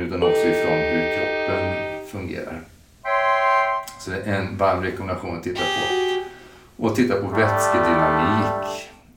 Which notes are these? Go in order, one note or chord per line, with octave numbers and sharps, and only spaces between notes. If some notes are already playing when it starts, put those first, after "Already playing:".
D#4 G4 A4
C#5 E5 G5 C6
G4 G#4
F#4
D3 G3 A3 D4